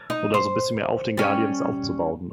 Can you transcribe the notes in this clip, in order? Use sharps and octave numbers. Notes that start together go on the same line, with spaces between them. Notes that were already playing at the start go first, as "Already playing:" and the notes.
D#4
C5
G3 C#4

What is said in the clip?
oder so ein bisschen mehr auf den Guardians aufzubauen.